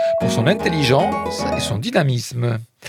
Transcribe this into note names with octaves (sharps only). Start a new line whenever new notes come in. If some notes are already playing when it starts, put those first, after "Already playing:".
Already playing: E5
G#2 F#3 A#3 C#4
D#2 D#3 G#3
E2 C#3 G#3 F#5
C#5
B4
E2 C#3 G#3 B3 C#5
D#5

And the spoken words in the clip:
pour son intelligence et son dynamisme.